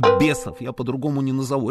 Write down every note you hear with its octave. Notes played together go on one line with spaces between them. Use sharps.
C4 A#4 B4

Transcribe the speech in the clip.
бесов, я по-другому не назову,